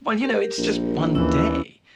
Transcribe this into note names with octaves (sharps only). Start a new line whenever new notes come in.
G4 A#4
A#1
D#2 E3 C#4 E4 E6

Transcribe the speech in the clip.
Well, you know, it's just one day.